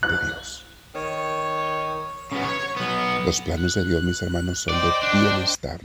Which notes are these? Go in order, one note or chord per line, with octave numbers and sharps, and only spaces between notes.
F#6
D#3 C#5
C#3 B3
C#5
B1 B3
F#6
C5 D5 D#5 G5
D4